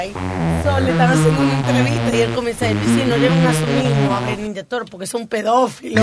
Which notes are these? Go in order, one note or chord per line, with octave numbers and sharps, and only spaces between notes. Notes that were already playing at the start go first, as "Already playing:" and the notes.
F#2
E2
F#2
E3
D#3
C#3
B2
A#2
A#2
G#2
A#2
C#3
E3
D#3
C#3
C#3
B2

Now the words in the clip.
right? So, le están haciendo una entrevista y él comienza a decir, sí, no llevan a su niño a ver Ninja Turtles porque son pedófilos.